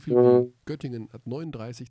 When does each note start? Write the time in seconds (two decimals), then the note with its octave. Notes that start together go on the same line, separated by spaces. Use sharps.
0.11 B2